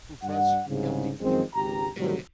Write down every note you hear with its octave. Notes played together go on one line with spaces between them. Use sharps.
G2 D4 F#5
C2 G#2 C#3
F#2 D#3 F3 G#3 C4
G#1 C#2 G4 A#5
A2 C3 D#3 F#3 G3